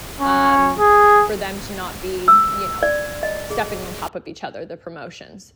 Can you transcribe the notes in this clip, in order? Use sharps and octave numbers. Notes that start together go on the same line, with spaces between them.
C#4
G#4
E6
D5
D#5
G#4